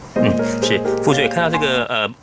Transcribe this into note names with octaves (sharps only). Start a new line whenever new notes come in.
A#2 G#3 C5 D#5
A#4 C#5
G#4 C5
G4 A#4
C#5 F5
G#5 C6